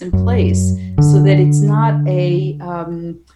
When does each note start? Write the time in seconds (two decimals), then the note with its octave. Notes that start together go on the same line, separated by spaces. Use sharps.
0.13 F#2
0.98 D3